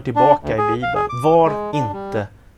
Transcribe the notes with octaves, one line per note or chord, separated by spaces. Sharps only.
D4
D2
G#4
F5
G#4
D6
G#3
D4
G3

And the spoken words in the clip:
tillbaka i Bibeln. Var inte